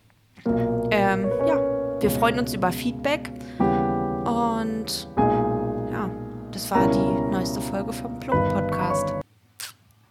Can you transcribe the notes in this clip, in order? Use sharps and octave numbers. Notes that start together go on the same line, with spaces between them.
B1 A#2 A#3
C#5
B4
C#4 C#5
C#2 B2 G#3
D#2 C#3 E3 G3 B3 G4 G5
B1 A#2 G#3 D#4 G#4 G#5
C#2 B2 G3 C#4 E4 A#4 A#5
G1 G2 D#3 B4 B5
C#6
B5
C#5 C#6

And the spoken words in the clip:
Ähm, ja, wir freuen uns über Feedback. Und ja, das war die neueste Folge vom Plump Podcast.